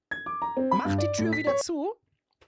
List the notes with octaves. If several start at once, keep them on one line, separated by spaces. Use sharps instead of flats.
G#6
D6
A#5
C4
B5
G2
D5
A2
B6
C#5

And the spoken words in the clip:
macht die Tür wieder zu